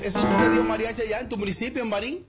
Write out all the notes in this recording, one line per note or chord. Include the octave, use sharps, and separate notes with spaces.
G#3
B2
G3
A2